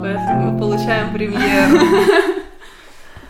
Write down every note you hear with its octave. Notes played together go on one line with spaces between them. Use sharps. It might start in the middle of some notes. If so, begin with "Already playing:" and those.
Already playing: A2 F#3
G#5
C3 F3 A3 G5
G#5
A2 F#3 A3
G5
G#5
A#2 F#3 A3 A5
B5